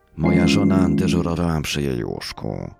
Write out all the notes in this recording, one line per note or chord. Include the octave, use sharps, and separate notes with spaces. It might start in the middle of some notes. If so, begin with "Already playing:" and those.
D#3 E3 G#3 C#4 F4 C7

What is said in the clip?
Moja żona dyżurowała przy jej łóżku.